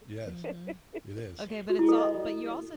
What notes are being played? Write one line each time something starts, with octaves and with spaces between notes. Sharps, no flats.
F#4
E4
A4
D#5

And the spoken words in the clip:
Yes, Mhm. it is. Okay, but it's all. But you yeah. also